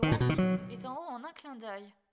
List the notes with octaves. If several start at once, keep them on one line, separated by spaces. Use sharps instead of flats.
D#3
A2
B2
D#3
F#3